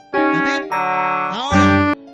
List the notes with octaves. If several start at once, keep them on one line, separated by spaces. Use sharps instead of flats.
C#4 D#4 G4
D3 F#3 A#5
F#2 G3 D4 G4